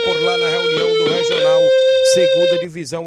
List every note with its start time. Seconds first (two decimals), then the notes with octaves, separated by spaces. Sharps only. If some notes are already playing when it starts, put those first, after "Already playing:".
Already playing: A#4
0.78 A4
1.07 A#4
1.31 B4
1.37 C5